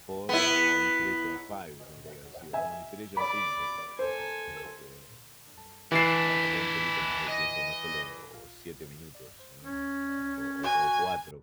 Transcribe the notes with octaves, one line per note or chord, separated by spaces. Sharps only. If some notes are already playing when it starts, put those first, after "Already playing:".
B3 E4
E5 G#5
D5 B5
A4 C5 G#5
E3 D4 E4 C7
D#5
C#4
F#4 G#5